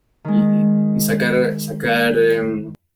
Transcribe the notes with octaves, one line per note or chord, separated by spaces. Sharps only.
D#3 G#3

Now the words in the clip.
y, sacar, sacar em,